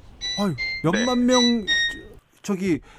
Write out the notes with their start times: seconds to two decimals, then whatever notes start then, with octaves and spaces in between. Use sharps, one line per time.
0.22 B6
0.59 C7
0.95 B6
1.32 B6
1.68 A#6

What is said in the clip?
아유, 몇만 네. 명 저기